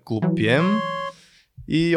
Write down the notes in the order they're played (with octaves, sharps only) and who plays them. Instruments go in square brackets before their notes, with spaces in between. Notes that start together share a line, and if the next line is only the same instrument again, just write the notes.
[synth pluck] E3 F#3
[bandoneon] C#5 C6